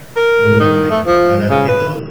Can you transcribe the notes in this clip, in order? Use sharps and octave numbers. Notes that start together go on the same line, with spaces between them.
A#4
D#3
A3
F3
C#3
B4